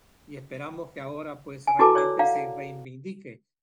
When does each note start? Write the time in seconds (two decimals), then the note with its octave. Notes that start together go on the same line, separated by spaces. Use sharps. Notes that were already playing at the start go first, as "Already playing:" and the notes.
1.67 G#5
1.79 E4 F#4 A4 B4 A5 D6
1.95 C#5 D5 E6
2.19 D5 F5 F#5 A#5